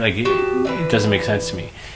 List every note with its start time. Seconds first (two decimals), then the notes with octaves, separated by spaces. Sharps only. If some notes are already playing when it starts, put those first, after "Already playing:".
0.25 F3 F#4 G4 A5
0.65 D3 E3 B4